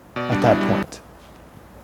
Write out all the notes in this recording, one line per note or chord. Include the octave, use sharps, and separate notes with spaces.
B2 D5
G3 D4
B2 E4
G3